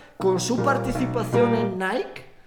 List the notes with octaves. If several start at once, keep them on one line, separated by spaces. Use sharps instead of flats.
B1
A#2 G3 A#3
B1
A#2 G3 A#3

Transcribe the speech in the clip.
con su participación en Nike,